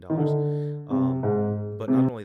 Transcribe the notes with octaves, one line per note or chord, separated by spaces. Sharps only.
D#3
D3
C3
G#2
C3